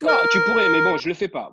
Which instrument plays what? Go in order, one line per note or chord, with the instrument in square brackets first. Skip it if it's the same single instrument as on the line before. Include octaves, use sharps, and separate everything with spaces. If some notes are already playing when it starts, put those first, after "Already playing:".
[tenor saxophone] A#4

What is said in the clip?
Non, tu pourrais, mais bon, je le fais pas.